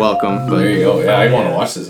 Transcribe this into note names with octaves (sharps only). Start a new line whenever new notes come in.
F5
C3
D#4
A#4
C3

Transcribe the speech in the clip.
welcome. There you go. Yeah, I want to watch this.